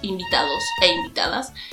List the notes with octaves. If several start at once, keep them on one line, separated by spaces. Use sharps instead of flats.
A#5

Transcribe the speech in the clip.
invitados e invitadas.